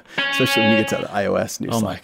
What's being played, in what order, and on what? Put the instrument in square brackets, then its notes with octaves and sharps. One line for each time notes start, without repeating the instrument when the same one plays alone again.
[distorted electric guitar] C#5 G#5